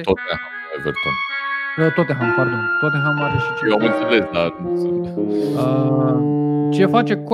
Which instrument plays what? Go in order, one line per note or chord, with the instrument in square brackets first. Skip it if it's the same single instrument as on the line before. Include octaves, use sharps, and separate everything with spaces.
[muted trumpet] B3
G#4
C#6
C#4
B4
[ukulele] F4 A5 [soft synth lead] F6
[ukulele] A#4 A5
D#4 G4 C#5
[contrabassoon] F3
G#2
D3